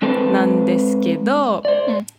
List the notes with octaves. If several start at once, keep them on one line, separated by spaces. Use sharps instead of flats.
G#3 C4 A4 B4 C5
C5 D5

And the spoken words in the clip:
なんですけどうん。